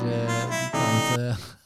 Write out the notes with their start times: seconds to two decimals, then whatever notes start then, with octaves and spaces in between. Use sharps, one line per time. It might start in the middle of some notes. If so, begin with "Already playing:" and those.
Already playing: A2 F#3 B3 D4
0.27 F4
0.50 E4
0.73 C3 E3 A3 D4 D#4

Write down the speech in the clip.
eh, die kant eh,